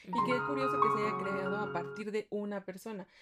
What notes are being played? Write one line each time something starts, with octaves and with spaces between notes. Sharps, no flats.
A#5
C#3 C6
F6
D#6
C#3
D#6
C#3 D#6
C#6
F#3 D#6
F6
C#3
F6
C#3
F6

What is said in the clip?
Y qué curioso que se haya creado a partir de una persona.